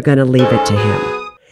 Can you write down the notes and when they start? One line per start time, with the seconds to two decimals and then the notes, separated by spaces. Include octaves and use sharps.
0.39 G#2 G#3 C#4 A4 C5
0.76 F#3 B3 G#4 D#6